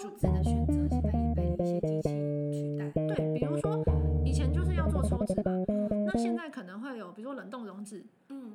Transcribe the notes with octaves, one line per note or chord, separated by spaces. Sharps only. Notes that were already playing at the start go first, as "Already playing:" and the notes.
D#2 D3 F#3
A#3
D4
B3
G#3
A#3
F3
F3
D#3
D3
D#3
D#3
D3
D#3
D#2 D3 D#3
F#3
G#3
F#3
G#3
F#3
G#3
F#3
G#3
F#3
G#3
G#3
A#3